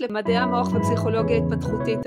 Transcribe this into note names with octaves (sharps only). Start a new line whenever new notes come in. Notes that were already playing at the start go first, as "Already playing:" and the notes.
F#2 F#3 E4 B5
G#2 E3 G#3 E4 B5
E2 C#3 E3 C#5
C#2 B2 B3 E4 B4
C#5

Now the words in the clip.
למדעי המוח ופסיכולוגיה התפתחותית,